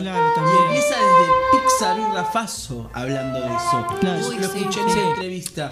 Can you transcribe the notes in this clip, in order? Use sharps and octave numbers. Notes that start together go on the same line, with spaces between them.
A#4
C5
D5
C5
C5
A4
E5
F4
G4
G4
A#4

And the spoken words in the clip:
Claro, también. Y empieza desde Pixar y Rafazo hablando de eso. Claro. Uy, lo sí. escuché en Sí. una entrevista.